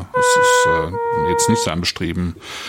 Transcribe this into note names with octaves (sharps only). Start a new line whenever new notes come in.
B4
A#4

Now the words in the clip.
es ist äh, jetzt nicht sein Bestreben,